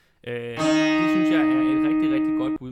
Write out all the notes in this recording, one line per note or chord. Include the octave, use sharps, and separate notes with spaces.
D#3 D#4